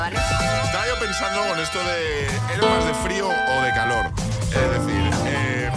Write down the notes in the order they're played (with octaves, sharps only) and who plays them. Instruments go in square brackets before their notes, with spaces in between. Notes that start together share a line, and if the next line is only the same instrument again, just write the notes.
[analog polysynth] E5 G5 E6 F6 A6 C#7
[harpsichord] A3 B3 [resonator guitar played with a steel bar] A4
[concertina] G5
[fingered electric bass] E2 [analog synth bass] A#2 [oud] D3 B3 D4 [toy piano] C5 D#5 D6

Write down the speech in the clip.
¿vale? Estaba yo pensando con esto de ¿eres más de frío o de calor? Es decir, eh,